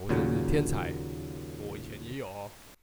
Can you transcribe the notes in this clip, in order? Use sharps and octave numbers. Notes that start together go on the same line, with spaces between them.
D#2 A#2 C#3 F#3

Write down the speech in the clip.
我真是天才，我以前也有哦，